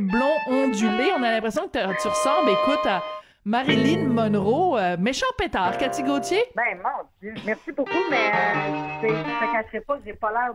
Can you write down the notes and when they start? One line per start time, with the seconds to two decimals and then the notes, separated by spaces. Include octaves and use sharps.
0.10 A5
0.50 A4
0.81 F#4
1.91 D#5 C6
3.68 G#1 A3 A#4 A#6 C#7 F#7
5.65 C3 G3 A#3 F4
7.86 G4 A#4
8.10 G3 C4 E4
8.33 F3 A3
8.54 D3
9.08 D#3
9.24 A#3 D4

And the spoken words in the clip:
blonds ondulés. On a l'impression que tu ressembles, écoute, à Marilyn Monroe, euh, méchant pétard. Cathy Gauthier? Ben, mon Dieu, merci beaucoup, mais euh, je te cacherai pas que j'ai pas l'air